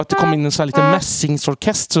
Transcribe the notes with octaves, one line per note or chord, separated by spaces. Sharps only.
G4
C#4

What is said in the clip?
att det kommer in en så här liten mässingsorkester